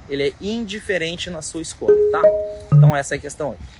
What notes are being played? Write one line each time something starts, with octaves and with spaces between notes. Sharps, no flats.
G#4
D#5
D3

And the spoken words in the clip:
Ele é indiferente na sua escolha, tá? Então essa é a questão 8.